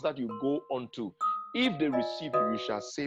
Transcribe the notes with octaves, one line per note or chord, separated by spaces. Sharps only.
A#4 C6
D#6 E6
F5
F4 D5 D#5 G#5 E6
F#4 B4 D5 D#5 F5 D#6